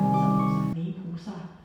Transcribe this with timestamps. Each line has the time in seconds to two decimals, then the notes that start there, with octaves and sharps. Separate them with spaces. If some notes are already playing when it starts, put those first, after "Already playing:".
Already playing: C3 D#3 G3 C4 G#5
0.14 D6
0.39 C#6